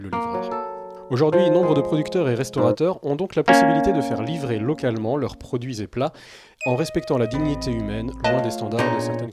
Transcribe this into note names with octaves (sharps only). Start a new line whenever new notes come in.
A#3
F#3
A4
F3
G#3
G#2
A#3 C#4
D#5 D#7
A1 C4 B5
A3 F4 B4 C#5 D#5 F5 A5
A#2 B3 D4 D#4 G#4 C#5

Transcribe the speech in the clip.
le livreur. Aujourd'hui, nombre de producteurs et restaurateurs ont donc la possibilité de faire livrer localement leurs produits et plats en respectant la dignité humaine, loin des standards de certaines